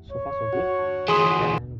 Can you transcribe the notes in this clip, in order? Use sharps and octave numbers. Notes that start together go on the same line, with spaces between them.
C#5
F#4
D2 E3 G#4 C6 D#6